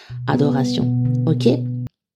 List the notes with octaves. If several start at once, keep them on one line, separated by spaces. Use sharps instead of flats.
B2
B3
G3
B2
D3
D3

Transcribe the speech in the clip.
adorations. Ok?